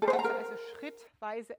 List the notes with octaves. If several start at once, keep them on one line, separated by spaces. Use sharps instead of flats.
A4
C5
F#5
A#5
A#4